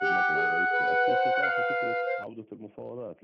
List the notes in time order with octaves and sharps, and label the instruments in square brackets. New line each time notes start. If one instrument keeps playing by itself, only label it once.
[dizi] G4 [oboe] F#5
[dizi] G#4
B4
C5
[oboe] F#5
[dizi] B4 [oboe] F5
[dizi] C5